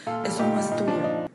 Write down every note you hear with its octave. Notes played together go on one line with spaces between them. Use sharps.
A#2 F4 A4
G3
A#2 D#4 G4
G3
A#2 D#4
F3 D4
A#2 D#4